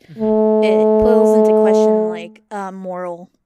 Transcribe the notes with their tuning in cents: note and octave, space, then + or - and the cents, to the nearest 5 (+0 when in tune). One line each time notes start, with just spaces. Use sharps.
A3 -30